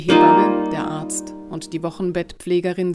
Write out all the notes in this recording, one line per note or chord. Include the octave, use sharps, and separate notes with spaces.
G3 A#3 D#4 F4